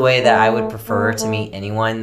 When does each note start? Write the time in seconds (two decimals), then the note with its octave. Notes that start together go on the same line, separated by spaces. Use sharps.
0.24 A3
0.88 A#3
1.20 A3